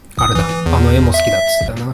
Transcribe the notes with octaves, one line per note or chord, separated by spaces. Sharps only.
D#6
E3
E2
E5